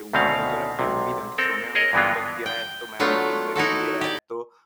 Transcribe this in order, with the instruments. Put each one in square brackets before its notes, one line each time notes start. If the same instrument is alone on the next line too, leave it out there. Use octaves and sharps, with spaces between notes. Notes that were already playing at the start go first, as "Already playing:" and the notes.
[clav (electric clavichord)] D2 B2 D#3 C4 C#4 F5
B1 C3
C4 A4 A#4
G#4 A#4 C#5 D#5
G2 D3 E3 G#3 B3 F4
[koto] G5
F#3 A3 B3 D4 F4
D#4 E4 F#4 A4
G4 D5